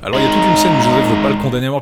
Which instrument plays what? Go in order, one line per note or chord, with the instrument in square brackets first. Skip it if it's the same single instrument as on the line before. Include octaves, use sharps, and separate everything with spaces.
[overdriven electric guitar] D#3 G#3 [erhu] A#5